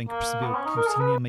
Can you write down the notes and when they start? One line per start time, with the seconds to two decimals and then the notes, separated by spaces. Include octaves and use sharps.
0.09 A#3
0.43 B3
0.55 C#4
0.65 D#4
0.77 A#4
0.88 G#4
1.00 B4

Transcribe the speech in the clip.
em que percebeu que o cinema